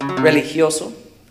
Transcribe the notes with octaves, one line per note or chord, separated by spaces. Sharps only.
C#3
F#3
C3